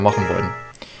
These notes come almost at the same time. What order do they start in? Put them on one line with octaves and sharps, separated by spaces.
A#4 G#4 D5 E5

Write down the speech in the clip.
machen wollen.